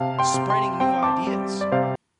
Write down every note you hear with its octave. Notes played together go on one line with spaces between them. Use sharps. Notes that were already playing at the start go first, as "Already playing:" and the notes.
Already playing: C3 F5 A5
G5 C6
C3
G5 C6
C4 G5 C6
A5 D6
G3
D5
C3 C5 F5